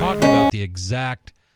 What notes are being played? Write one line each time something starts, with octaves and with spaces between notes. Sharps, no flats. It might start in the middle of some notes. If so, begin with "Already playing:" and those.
Already playing: G#3
G#2 C#4